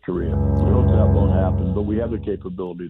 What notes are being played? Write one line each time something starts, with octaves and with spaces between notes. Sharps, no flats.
C#2 F#2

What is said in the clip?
Korea. We hope that won't happen, but we have the capability